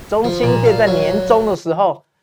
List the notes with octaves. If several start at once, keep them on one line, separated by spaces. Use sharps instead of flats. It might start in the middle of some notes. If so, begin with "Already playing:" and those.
F3
A#2
F5
F#3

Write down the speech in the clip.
中兴电在年终的时候